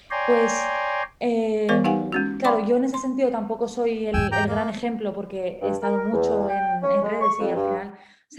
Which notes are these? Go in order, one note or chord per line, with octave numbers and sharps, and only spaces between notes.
C#5 D5 G5 G#5 A#5 C6
E3 B3 A#4 C5 F5 C#6
D#4 G4 B4 F5 F#5 G#5
G#3 C#4 F#4
D5 G5 B5 C6 D6
C6
E2 G#2 G5 G#5 E6
G4 G5 A#5
A#3
G2
A#4
E2
G5
C#4
G#3
C#6
F2
G2